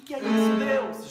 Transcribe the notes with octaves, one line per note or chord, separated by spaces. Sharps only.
G#3 A3